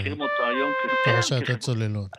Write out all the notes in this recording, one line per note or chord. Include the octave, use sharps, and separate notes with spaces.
D5
C5
C5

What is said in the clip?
מכירים אותו היום. פרשת כן, הצוללות.